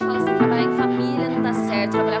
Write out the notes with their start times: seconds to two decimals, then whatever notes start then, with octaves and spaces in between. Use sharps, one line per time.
0.01 A2 F#4
0.14 F#4
0.20 E3
0.27 G4
0.40 B2 A4
0.59 B2 F#4
0.78 B2 G4
0.97 B2
1.17 E3
1.36 A2
1.55 A2
1.75 A2
1.94 E3 A4